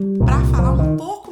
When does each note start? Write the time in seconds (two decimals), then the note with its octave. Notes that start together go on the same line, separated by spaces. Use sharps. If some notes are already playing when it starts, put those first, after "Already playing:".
Already playing: G3
0.20 C2 A#2
0.59 F3
0.79 D#3